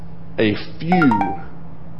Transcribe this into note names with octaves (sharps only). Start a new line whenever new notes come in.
F#5
F6
A#5
G5